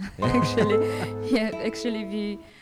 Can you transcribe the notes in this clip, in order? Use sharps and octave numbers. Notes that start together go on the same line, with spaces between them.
G#2 B3 C6
A4
E4